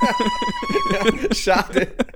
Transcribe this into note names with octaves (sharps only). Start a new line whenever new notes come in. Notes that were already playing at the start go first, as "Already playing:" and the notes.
Already playing: B5
C#6